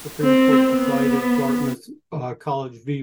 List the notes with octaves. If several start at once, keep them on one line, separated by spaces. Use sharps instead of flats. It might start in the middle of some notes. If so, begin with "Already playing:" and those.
C4
B3